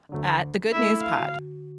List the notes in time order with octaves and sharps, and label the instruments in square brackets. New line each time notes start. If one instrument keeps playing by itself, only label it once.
[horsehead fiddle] A3 E5 [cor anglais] E4
[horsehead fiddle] F5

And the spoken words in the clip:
at the Good News Pod.